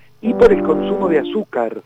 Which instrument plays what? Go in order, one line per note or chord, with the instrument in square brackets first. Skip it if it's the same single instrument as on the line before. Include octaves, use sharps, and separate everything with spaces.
[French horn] G3 [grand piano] B3
[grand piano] D4 F4
B3
D4 F4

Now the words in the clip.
y por el consumo de azúcar.